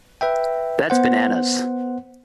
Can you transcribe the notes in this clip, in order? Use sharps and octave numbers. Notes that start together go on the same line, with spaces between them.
B4 E5 G5
B3 C5 F#5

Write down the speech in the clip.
That's bananas.